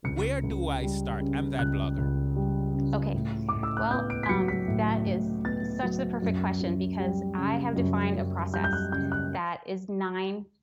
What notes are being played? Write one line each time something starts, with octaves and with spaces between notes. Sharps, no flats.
C#2 C#7
C#2
G3
C#3
C#2 F#6
C#2
G3
C#3
A2
A2 D6
E6
F#6
B3 G6
D7
B6
F#3 C#7
B6
A2
A2
B3 A6
F#3
F#2
F#2
G3
C#3
F#2
F#2
G3 G6
G6
F#6
C#3 G6
F#6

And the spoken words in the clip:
Where do I start? I'm that blogger. Okay. Well, um, that is such the perfect question because I have defined a process that is nine